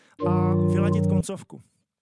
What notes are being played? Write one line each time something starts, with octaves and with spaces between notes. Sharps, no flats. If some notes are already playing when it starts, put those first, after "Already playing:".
G2 D#3 F#3 F4